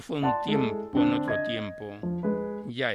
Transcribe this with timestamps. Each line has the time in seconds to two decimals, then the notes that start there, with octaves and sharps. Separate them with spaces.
0.22 D5 F#5 A5 C6
0.48 G#3 E4 A4
0.93 D3 C4 D4
1.28 D#5 G#6
2.03 F3
2.23 G#3 B4